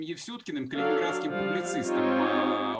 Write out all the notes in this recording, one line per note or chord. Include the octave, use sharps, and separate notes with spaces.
F#3 D4 A4 F5
F3 G3 F5
C4 D#4 F4 G4 C#5